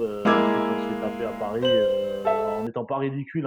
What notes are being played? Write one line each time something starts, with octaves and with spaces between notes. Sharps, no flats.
G#3 A#3 E4 D6 E6 G#6
C5 F#7
A4 E5